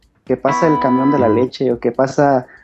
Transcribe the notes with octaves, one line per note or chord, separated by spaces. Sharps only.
B3 E4 C#6
B5
G#2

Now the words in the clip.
que pasa el camión de la leche o que pasa